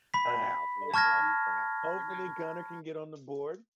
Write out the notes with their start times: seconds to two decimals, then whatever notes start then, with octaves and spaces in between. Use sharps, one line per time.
0.14 B5 B6
0.94 A5 C#6 F6 G#6 A#6